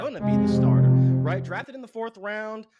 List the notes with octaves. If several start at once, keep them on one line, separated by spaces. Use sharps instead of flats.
F2 C3 G#3